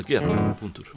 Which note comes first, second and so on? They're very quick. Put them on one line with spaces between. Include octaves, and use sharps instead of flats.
D3 F2 G#3 G#2 B3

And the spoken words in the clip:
að gera punktur.